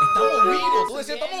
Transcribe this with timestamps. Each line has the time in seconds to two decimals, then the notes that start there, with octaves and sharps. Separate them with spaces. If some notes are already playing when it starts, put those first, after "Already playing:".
Already playing: D#6
0.16 A4 C#5
0.44 F#4
0.62 B5
0.72 A4